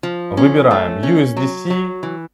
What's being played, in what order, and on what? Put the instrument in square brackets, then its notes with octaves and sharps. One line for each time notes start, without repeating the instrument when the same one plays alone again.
[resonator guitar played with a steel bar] F3
C#4
A3
C#4
F#3
F#3
E3